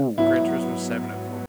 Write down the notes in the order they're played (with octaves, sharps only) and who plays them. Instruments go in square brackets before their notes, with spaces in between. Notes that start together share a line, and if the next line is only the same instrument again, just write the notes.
[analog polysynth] G#2 F#3 B3 [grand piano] E4
[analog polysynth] F#3 B3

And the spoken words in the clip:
Ooh. Gran Turismo 7 at full